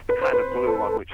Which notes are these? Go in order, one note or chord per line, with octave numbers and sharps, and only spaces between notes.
B4
C5
B4
A4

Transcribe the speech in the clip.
the kind of glue on which